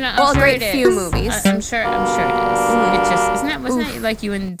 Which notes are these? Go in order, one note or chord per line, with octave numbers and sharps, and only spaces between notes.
F#5
C#2
F#4
G#1
G3
B2 D3 G3 A#3 B3 D4